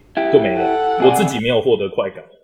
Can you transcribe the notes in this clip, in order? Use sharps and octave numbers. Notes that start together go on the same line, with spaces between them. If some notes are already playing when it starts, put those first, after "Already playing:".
E4 G4
A4 F#5
C3 G#4 D5